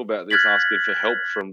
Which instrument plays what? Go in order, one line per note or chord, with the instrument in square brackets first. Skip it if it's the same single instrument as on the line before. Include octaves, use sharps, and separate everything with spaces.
[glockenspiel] F6 F#6 G#6 A6 B6 F#7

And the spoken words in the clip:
about this, asking for help from